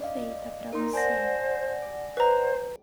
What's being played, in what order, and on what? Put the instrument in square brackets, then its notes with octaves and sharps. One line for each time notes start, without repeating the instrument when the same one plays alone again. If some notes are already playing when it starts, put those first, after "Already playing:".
[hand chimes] D5 D#5 F5
[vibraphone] A#3 [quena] D#4 [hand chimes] A#4 C6
[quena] C5 [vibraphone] D5 F#5 [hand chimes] G#5 A5 A#6
[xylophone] B4 A#5 [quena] C5